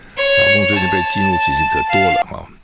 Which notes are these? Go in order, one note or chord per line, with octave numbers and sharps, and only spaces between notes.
C#5
A5
F5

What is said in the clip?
老公最近被激怒事情可多了哈，